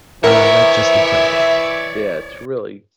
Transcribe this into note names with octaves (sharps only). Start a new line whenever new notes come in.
E3 A#4 C#5 D5 E5